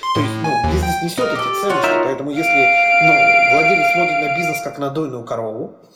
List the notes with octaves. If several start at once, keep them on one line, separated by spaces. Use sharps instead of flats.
C6
A2
G#5
D#2
G5
D#4 A#4
G4 A4
F4 F#4 C#5
D#4 A#4 E5
F5 D7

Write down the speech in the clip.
То есть, ну, бизнес несет эти ценности, поэтому если, ну, владелец смотрит на бизнес как на дойную корову,